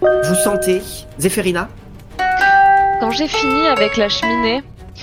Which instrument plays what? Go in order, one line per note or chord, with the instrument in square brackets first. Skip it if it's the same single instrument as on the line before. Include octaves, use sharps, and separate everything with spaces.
[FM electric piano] F#4 D#5 G6
[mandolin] F#4
G4
A4
C#5
E4